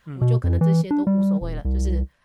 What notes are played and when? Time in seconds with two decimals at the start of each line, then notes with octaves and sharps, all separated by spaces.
0.21 B2
0.44 F2
0.61 E3
0.91 D4
1.07 G3
1.41 D#1
1.65 C2